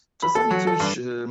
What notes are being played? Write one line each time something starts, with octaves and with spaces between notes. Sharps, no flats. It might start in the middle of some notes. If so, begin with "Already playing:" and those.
B5
A4
F#3
A4
G2